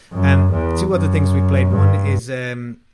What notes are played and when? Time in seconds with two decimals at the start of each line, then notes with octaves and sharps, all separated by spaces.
0.13 F#2
0.52 E2
0.91 F#2
1.71 G2